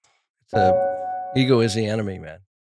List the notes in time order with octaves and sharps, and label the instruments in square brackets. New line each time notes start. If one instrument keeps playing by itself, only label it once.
[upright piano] C#5 F#5